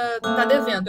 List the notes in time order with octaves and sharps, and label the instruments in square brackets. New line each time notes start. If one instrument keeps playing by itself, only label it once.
[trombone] A3 [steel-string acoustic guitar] A#3 C4 [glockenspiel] D6 E6 F#6